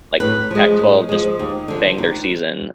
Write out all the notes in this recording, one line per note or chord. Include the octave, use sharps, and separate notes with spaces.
A2 B4
F3 G#3
A2
F3 G#3
D#2
D3 F3
D#2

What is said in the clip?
like Pac-12 just banged their season.